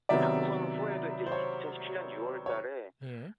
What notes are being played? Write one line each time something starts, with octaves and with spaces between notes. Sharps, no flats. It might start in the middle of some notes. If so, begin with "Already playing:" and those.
C3 D#3 F#3 B3 D5 E5
C5
C#5
C#5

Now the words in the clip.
당선 후에도 이제 2017년 6월 달에 예.